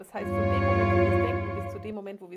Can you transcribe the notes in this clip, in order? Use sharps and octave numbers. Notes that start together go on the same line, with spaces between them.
E2 G2 F4 C#5